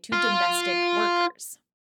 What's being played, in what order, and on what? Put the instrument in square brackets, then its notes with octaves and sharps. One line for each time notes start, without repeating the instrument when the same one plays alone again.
[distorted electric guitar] F4